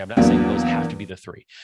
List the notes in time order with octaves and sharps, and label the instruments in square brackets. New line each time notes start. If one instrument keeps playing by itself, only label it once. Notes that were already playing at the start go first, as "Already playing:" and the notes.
[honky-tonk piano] E2 F#3 A#3 B3 D4